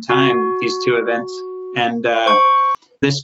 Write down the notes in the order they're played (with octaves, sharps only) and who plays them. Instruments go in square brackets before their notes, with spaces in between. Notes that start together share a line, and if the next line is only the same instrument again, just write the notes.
[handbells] F#4
C5 C#6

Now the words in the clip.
time these two events. And uh, this